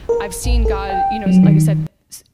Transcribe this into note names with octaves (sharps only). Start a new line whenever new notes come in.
A#4
A1
A4
G5
F#3
D#3